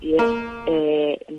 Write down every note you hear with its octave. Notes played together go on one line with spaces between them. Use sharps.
A#3